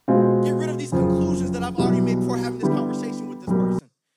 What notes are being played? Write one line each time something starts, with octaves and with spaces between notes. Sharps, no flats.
B2 G#3 C4 F4
F#1 F2 C#3 F3
B1 B2 G3 B3 E4
D3 G3 B3 E4 G4
B1 B2 G3 A#3